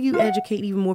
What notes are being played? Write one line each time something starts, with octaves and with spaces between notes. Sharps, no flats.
F4
E5
F#5